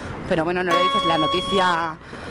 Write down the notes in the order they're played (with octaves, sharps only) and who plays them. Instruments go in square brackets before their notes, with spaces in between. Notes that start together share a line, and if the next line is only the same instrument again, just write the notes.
[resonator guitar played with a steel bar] C#4 C#5 [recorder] C#6